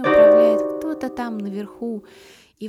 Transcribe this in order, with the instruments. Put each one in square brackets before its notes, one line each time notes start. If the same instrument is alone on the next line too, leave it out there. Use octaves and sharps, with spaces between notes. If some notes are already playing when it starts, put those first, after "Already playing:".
[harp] D#4 F#4 G4 C5 D5